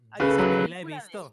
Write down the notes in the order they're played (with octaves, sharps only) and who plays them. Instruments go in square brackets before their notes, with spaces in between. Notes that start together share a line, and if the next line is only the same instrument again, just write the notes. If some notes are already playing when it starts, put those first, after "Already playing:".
[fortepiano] C#3 [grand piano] B4
[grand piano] A4
[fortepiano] F#3 [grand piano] B4